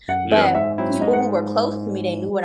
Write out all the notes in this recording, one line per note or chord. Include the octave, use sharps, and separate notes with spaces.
F#2 F#5
E3 C4
F#5
G#2 E5
F#3 C4 E4
G#2 D#5
F#5